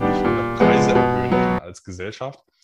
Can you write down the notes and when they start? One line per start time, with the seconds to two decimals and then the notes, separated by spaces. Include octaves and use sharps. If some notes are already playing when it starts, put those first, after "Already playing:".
Already playing: D#3 G3 B3 D4 G4
0.25 A#2
0.60 F3 G#3 B3
0.95 B2
1.32 F#3 B3